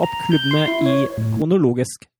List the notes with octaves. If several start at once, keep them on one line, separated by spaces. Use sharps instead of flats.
A#5
G6
C6
E4
C#5
A2